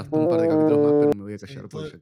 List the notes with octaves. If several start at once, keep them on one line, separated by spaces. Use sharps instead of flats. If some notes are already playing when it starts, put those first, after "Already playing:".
D#3
F3
E3
D#3
D3